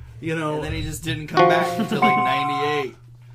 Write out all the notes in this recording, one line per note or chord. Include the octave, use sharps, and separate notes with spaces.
F3 F#4
F#5 C6 C#7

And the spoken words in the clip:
you know, And then he just didn't come back until like '98.